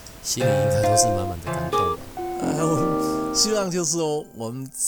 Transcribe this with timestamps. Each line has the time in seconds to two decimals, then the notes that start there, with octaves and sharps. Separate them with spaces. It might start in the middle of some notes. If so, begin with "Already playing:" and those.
0.40 C#3 G3 C5
0.83 D#4 F4
1.46 C#3 E3 F3
1.73 G#4 A#4 D6
2.17 F4 F#5
2.42 F1 C#4
2.58 D#2 D5 D6
2.76 C4 A#4 D6